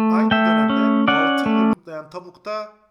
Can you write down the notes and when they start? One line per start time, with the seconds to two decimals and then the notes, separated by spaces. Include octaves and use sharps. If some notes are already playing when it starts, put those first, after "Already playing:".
Already playing: A3
0.31 A3 E5 G5
0.70 C#4
1.08 C#4 D5 F#5
1.46 A3